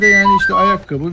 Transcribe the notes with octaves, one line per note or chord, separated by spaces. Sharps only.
B6
B5
G6
C#6